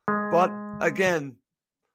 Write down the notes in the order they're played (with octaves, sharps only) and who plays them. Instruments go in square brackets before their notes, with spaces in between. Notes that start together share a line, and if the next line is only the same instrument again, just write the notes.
[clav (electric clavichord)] G#3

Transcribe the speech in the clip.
But again,